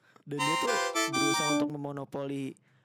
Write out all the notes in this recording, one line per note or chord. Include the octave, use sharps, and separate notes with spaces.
C4 A#5 C6
F4 G4 B4 C5
E4 A4 E5 D6
G5 D6
A#5
D4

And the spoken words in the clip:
dan dia tuh berusaha untuk memonopoli